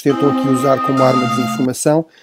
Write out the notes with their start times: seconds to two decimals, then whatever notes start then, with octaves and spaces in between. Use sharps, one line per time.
0.10 C4 E4 D#5 G#5
0.97 C3 A3 F5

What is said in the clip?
tentam aqui usar como arma de desinformação,